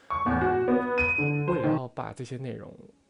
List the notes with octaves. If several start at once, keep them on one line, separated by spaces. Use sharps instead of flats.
C#6
E2
F#4
B3
D#7
D3
C5
D#3